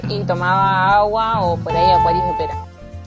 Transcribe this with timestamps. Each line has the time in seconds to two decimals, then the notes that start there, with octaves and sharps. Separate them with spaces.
0.03 C3 F3 G#3
1.34 A2 E3 F#3
1.69 C2 F3 A4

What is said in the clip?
y tomaba agua o por ahí acuarios de pera.